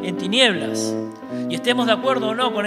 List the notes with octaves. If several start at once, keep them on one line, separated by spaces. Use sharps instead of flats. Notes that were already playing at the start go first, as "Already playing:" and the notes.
Already playing: G2 B3
C4
A2 D#4
C4
B2 D#4
C4
B2
B3
C3 C4
A3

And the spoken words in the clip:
en tinieblas. Y estemos de acuerdo o no con